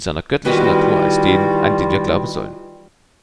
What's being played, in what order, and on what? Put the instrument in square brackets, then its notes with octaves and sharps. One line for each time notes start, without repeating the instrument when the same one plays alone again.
[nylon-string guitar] D#3 E3 B3 [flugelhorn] G3 [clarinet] F4 [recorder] F#4